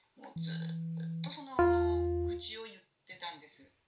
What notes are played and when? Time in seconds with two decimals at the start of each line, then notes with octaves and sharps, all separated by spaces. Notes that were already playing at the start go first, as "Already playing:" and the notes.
0.36 E3
1.59 E2 F4